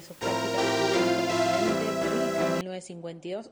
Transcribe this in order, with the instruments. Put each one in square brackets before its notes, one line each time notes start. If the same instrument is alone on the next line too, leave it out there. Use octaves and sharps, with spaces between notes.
[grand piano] A2 F3 C4 E4 [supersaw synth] A#4 A#5
[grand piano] A2 F3 C4 E4 [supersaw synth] G4 G5
[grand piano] A2 F3 C4 E4 [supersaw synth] F4 F5
[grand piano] A2 F3 C4 E4 [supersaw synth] E5
[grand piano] E3 G3 C4 [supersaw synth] E5
[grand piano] E3 G3 C4 [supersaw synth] E5
[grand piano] E3 G3 C4